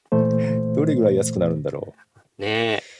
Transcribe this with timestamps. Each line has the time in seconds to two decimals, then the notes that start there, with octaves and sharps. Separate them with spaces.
0.12 A#2 E3 A3 C5